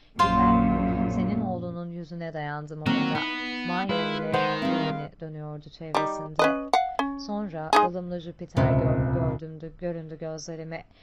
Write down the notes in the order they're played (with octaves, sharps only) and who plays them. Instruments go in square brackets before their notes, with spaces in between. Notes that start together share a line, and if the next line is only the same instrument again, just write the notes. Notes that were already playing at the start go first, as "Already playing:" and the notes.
[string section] A#1 F#2 A#2 [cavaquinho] F4 C5 F5
[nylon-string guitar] D#3 A#3 C4 [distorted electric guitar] F#3 F#4
[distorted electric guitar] B3 [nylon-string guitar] D#4
[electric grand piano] G#3 B4 [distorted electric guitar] E4 [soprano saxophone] F4
[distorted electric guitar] D#3 [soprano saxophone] C5 [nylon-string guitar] F#5
[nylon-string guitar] G3 C4 [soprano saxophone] F5
[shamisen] G3 D#4
C#4 B4 D#5
F5 F#5
C#4
G#3 D#4 G#4
[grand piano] D#1 C#2 E5 [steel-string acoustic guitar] C3